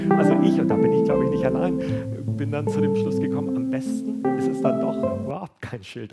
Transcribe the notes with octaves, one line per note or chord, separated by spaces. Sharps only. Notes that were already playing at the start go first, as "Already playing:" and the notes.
Already playing: E3 G3 C4 E4 G4
G4
D4
C4 E4
A3 A4
C2 C5
C4
A2
A2
G3 A4
C4
C4
A3
C4 G4
A3 E5
G2 C5